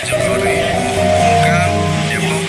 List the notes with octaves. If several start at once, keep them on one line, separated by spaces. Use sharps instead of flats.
B2 E5
D#5
D5 E5
G3 B3
F5
B2 D5 E5
F5
G3 B3 E5 F#5
F#2 D#5 F5
D#3 G#3 D#5 F5
F#2
D#3 G#3
A2
E3 G3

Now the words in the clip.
Jogori menghubungkan Depok